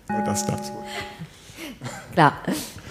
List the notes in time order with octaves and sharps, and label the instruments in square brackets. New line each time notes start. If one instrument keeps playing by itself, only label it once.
[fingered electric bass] G#3 [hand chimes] F#4 D5 [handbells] G#5 F#6 A#6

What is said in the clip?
Nur das dazu. Klar.